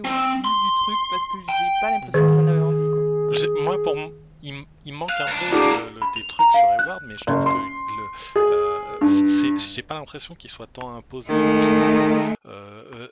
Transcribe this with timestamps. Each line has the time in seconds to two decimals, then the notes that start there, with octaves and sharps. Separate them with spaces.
0.05 C4
0.45 C6
1.49 G5
2.14 D#3 G#4
5.09 F5 F#6
5.28 C#2 D4
5.52 D2 A#3 D4 E4 F#4 G#4
6.02 B5
6.16 F7
6.39 A#5
6.54 F5
6.79 F#6
7.27 F#1
7.46 C6
8.36 G#4
9.01 G2
11.29 D#3 G#3 A3